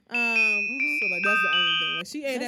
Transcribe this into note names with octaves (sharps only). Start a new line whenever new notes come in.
E7
D#7
D7
D#7
D#6 G6 E7
F#7
G7